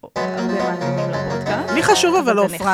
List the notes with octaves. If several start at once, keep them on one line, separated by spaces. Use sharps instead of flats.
F#2 G#3 B3
A#3
F3
G#3 B3
C#3 A#3
G#3
F#2 G#3
A#3
F#2 B3 D#4
C#4 F4
F3
D#4 F#4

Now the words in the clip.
הרבה מאזינים לפודקאסט. לי חשוב אבל, אבל זה עופרה.